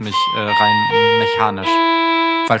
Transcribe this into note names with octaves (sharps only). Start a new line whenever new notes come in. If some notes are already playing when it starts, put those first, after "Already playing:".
C6
A#5
A#4
E4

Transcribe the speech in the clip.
mich äh, rein mechanisch. Weil